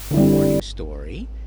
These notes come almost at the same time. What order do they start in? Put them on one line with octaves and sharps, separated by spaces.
D3 E4 G3 C4